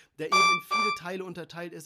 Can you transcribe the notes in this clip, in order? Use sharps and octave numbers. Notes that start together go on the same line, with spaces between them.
D6
D6